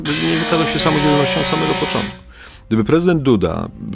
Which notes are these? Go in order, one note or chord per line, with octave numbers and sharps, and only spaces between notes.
F#3 C5
D2 D#3 A#3
C3 F#3 G3